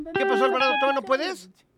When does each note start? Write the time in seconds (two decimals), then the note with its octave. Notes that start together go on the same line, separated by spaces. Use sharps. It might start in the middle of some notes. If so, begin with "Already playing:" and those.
0.16 G4
0.60 G#5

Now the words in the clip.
¿Qué pasó, Alvarado? ¿Todavía no puedes?